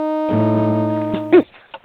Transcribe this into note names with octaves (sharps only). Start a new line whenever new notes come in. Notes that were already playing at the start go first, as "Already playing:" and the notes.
Already playing: D#4
A2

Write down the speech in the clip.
that.